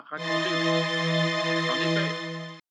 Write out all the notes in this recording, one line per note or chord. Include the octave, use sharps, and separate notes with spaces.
E3 D#5 C6 A6